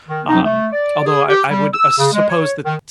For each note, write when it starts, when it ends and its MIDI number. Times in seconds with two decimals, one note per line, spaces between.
0.08 0.21 51
0.28 0.38 63
0.44 0.68 57
0.73 1.03 74
1.06 1.23 68
1.29 1.42 67
1.50 1.66 55
1.74 1.96 88
1.98 2.08 49
2.13 2.25 56
2.29 2.52 73
2.65 2.75 51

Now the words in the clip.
Um, although I, I would uh, suppose that